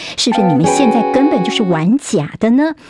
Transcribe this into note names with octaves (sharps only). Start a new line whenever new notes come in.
B3 B4 F5 G5 A5
C#4 F#4 G#4 B4 G5 G#5